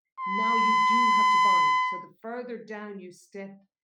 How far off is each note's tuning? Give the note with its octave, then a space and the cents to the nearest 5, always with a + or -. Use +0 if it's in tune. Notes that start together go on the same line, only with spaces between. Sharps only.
B5 +45